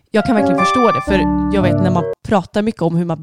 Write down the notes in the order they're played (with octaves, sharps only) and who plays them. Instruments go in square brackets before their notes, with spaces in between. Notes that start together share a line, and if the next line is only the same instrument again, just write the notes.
[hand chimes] F5 F6
[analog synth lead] C#4 [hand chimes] G4 D5 [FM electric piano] G#6
[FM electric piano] D5 G5 [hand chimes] C6 A6 [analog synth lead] D6
[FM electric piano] C2 D3 F#3 [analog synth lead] D4
[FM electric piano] G#2 C#3 A#3 [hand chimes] E5
[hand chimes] F#4 A#4 C#5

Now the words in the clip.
Jag kan verkligen förstå det, för jag vet när man pratar mycket om hur man